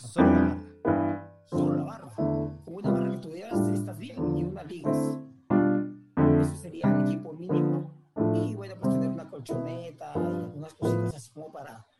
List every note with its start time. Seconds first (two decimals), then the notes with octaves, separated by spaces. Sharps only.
0.18 F2 E3 G3 B3 D4
0.85 G2 E3 B3
1.52 G2 D3 F3 C4
2.18 E2 D3 A3 E4
2.84 C3 G3 B3 F4
3.51 A2 G3 D4 F4
4.17 E2 D3 F3
4.84 D3 A3 C4 E4
5.50 B2 G3 D4 F4
6.17 F2 D3 A3
6.83 C3 G3 D4
7.49 D3 F3 B3
8.16 A2 F3 A3 D4
8.83 C3 G3 C4
9.49 B2 B3 E4
10.15 G2 F3 B3 F4
10.82 A2 F3 B3